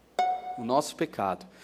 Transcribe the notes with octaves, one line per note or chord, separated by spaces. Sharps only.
F#5